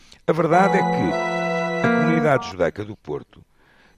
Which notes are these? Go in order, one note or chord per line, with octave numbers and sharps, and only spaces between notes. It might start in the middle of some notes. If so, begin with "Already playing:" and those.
F3 F#3 A3 G#4 B4 B6
E5
A#3
A#3